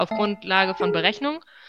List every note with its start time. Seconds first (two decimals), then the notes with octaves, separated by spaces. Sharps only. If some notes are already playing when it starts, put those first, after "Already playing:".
0.11 A3 E5 A5 C7
0.56 G#5 A5 B5 F6
0.80 F4 G#4 A4 A#5 F6